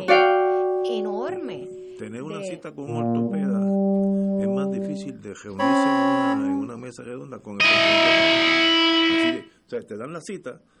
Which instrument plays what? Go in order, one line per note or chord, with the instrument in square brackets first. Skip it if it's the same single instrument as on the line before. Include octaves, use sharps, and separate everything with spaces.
[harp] F#4 D5 F5 G5
[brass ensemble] A#2
G3
[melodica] C4 C#5 B5 [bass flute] C#4
[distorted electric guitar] E4 D#5